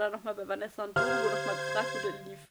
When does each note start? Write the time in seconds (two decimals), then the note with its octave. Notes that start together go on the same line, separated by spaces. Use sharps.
0.96 D3 C5 F6 G#6